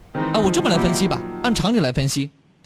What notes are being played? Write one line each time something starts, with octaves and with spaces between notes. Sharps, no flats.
D#3 E3 G#3 C4 D#4
F3
F3
A#2 F#3 G3 C4 E4 G4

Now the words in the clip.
啊，我这么来分析吧，按常理来分析，